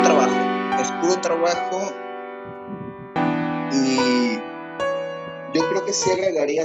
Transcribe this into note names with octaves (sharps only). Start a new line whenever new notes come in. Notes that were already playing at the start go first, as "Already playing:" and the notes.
Already playing: G3 B3 D4 F#4 F#5
F#5
G5
F#5
E3 B3 D4 G5
B4
C#5
B4
A#4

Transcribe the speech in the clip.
trabajo, es puro trabajo y yo creo que sí agregaría